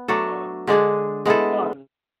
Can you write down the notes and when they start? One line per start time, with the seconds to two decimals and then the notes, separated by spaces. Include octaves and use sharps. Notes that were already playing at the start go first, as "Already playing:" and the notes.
Already playing: B3
0.08 F#3 A3 D4 A4
0.67 D3 G#3 D4 G#4
1.25 G#3 B3 E4 A4